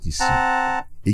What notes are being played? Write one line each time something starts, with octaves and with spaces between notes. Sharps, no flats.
C4 F#5 A5 A#5